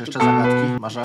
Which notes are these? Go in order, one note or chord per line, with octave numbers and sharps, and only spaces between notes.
B2 A4
B4